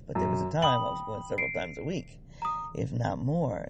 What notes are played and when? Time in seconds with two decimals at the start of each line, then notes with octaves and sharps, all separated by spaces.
0.15 F#2
0.62 G5 B5 D#6 F#7
1.38 C7 D7
2.42 A#5 D#6